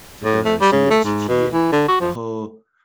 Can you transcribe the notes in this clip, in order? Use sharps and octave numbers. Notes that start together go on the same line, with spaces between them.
A2
A3
G3
C#3
A3
G#2
B2
E3
D3
F#4
F3